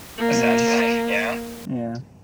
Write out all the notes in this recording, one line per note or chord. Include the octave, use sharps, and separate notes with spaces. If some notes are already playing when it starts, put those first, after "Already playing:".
A#3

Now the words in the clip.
essentially. You know. Yeah.